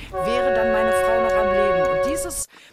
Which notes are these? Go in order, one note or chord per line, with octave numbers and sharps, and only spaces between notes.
F#4 C#5